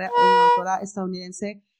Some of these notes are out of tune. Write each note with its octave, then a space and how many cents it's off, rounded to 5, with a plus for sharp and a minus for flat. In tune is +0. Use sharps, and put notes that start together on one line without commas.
B4 -40